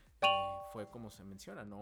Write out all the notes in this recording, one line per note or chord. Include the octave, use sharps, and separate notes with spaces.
D5 G5 C#6 D#7 F7 F#7